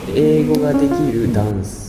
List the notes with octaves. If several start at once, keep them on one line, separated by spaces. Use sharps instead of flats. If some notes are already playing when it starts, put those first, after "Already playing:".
A#3
B3
C4
C#4
F4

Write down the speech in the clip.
英語ができるダン